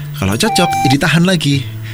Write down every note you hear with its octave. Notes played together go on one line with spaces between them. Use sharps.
A5
G5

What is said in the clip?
Kalau cocok, ya ditahan lagi.